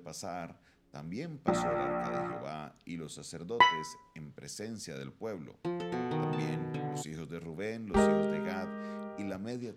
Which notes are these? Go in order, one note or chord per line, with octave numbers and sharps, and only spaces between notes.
A#1
B5
F3
A4
B2
D#3
A5
D3
G#3 G4 A#4 D#5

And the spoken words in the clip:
pasar, también pasó el arca de Jehová y los sacerdotes en presencia del pueblo. También los hijos de Rubén, los hijos de Gad y la media